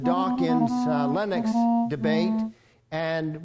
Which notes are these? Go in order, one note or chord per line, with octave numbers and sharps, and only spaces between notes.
B3
C4
B3
C4
B3
A#3
B3
A#3
A3
A#3
A3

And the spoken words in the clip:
Dawkins uh, Lennox debate, and